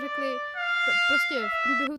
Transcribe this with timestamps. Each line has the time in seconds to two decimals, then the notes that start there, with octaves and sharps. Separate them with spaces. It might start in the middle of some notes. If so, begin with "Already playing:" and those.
Already playing: D5
0.57 F5
1.36 E5